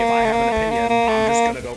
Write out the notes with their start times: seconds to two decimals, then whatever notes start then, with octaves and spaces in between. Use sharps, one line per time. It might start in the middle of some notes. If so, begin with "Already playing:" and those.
Already playing: A#3
0.24 A3
0.32 A#3
0.51 A3
0.70 A#3
0.90 A#3
1.08 A3
1.28 A#3